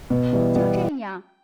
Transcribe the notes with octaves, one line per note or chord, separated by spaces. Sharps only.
B2
E3 G3
G3 B3